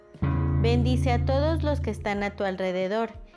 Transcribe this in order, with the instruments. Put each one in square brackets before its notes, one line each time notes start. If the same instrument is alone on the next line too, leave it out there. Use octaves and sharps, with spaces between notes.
[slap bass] E2 C#3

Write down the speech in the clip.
Bendice a todos los que están a tu alrededor,